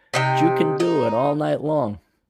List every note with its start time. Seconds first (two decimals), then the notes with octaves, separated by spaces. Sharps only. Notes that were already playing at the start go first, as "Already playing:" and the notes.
0.14 C3 D#4 G5
0.80 D#4